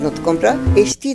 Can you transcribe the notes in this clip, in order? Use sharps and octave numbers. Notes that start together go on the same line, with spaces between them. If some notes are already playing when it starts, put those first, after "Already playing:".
Already playing: A3 C4
D#3
E3
C3
F2 B2